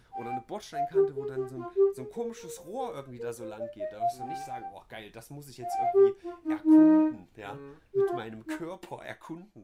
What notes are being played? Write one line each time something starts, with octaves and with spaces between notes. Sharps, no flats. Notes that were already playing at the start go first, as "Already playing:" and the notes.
G5
F5
G4
G#4
G4
F4
G4
G#4
A#4
A#4
C5
A#4
C5
A#4
C5
D5
D#5
F5
G5
F5
G5
F5
G4
F4
D#4
D#4
G4
F4
D#4